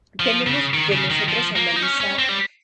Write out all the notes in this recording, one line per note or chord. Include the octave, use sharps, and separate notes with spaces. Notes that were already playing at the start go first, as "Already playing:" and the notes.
F3
C#3
D#3
C#3
D#3
F3
A#3
D#4
C#4
C#4
C4
G3